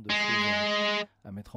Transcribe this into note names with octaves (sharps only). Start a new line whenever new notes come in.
G#3